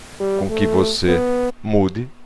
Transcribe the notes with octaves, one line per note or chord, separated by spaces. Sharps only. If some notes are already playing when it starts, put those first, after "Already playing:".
G3
A3
B3